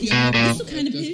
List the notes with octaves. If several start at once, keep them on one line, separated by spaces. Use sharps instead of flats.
B2
A#2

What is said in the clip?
wir haben aber Isst du keine Pilze?